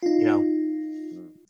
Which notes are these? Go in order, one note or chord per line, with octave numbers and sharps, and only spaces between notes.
D#4 F4